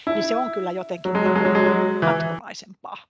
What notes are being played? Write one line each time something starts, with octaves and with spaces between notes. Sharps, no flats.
E4
F#3
G#3
F#3
G#3
F#3
G#3
F#3
E3